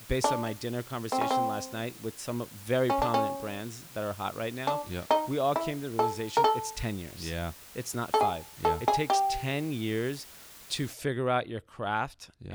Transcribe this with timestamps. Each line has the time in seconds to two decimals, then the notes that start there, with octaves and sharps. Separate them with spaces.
0.24 D4
1.12 C4
1.21 C#4
1.31 C4
2.90 C#4
3.02 D4
3.14 C#4
4.67 D4
5.11 D#4
5.56 E4
5.99 A4
6.37 A#4
6.44 A4
8.14 A4
8.21 G#4
8.65 A4
8.88 G#4
9.10 G4